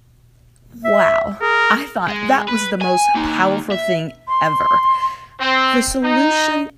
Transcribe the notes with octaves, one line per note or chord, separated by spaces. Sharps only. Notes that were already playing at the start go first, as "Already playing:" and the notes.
E5
G#4 A#4
G#3
B4
G#5
A#3 D#4
E5
C6
C4
D#4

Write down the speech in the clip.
Wow. I thought that was the most powerful thing ever. The solution